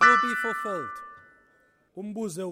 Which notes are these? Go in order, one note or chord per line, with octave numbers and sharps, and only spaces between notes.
D6 E6 F#6 A6 B6